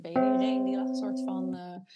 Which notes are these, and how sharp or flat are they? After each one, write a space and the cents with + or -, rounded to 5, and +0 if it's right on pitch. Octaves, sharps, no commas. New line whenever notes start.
C4 -20 C#5 -45 E5 +0